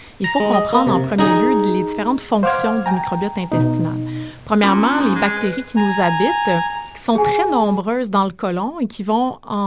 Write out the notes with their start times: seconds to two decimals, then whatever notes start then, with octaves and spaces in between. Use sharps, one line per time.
0.24 A#5
0.40 G#3
0.54 D#5
0.73 A#3
0.87 C3
1.18 D#4 G#4
2.43 C5 F5 F#5 D6 F6 G#6
2.86 G5 G#5 A#5
3.52 B2 D#4
4.63 A#2 C#4
4.98 G#2
5.16 G#3
5.37 B4
5.76 G#5 A#5
7.15 G#4 G#5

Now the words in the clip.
il faut comprendre en premier lieu les différentes fonctions du microbiote intestinal. Premièrement, les bactéries qui nous habitent qui sont très nombreuses dans le côlon et qui vont,